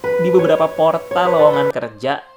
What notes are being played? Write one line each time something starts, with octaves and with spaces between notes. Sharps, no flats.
B4
C#5
C#5
B4
A4
B4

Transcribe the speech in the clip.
di beberapa portal lowongan kerja